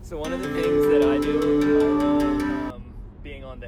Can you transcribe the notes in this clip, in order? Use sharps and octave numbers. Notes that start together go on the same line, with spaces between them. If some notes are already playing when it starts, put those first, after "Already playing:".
C4
D3
D3
G3
C4
D3
D3
G3
D4
C3
C3
G3